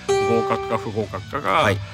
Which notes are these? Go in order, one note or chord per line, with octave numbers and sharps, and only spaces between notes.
G4